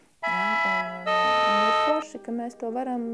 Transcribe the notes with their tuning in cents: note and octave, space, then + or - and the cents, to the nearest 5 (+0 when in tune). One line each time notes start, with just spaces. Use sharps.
E5 +20 G#5 +20 B5 -10
A4 +0 D#5 +0 E6 +0